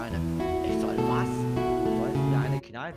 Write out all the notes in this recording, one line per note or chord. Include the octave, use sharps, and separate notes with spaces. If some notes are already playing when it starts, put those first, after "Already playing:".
Already playing: E4
E2
E4 F#4
A3
B2 A4
B2
E4 F#4
A3
C#3
C#3